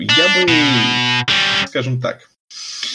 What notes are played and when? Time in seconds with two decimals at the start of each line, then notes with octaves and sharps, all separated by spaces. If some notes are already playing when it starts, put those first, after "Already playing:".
0.09 D4
0.48 B2
1.29 G3 C#4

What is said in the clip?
Я бы, скажем так,